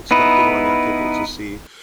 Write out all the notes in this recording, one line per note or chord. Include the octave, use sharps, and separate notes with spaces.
B3 D#4 E4 B4